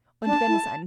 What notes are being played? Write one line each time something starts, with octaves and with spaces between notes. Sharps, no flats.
D4 A5
E4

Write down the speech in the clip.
Und wenn es einen